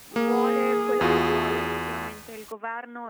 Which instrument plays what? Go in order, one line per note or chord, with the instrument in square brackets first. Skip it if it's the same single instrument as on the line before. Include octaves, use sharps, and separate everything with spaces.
[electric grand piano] A#3 [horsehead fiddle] G#4
[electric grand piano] E2 F4 F#4